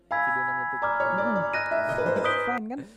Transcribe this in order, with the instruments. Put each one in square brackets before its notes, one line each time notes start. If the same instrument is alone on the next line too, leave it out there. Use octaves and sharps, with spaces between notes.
[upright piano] F5 [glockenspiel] G#5 B5 E6 G#6 B6
[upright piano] D5 [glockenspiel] A#5 D6 F6
[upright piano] C#5
D5
D5
[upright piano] D#5 [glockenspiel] F#6 A#6 D#7
[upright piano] E5
D#5
B4
C5
B4
[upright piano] C5 [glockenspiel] D#6 G6 B6 D7 G7